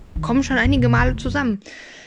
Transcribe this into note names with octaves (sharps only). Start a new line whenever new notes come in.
D#3
D#1
F#3
G2
B2
E1
D2
F#2